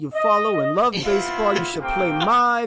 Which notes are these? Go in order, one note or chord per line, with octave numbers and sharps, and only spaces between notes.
D#5
B3 C4 E4 F4
A3 A#3 C4 G4 F5 G5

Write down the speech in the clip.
you follow and love baseball. you should play my